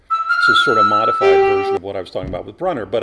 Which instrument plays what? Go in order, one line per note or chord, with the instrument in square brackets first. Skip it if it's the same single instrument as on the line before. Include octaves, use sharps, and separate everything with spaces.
[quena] E6
F6
F6
E6
[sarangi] G4